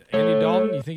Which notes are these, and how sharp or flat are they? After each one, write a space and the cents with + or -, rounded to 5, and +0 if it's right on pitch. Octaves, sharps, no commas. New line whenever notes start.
A3 +0 C#5 -20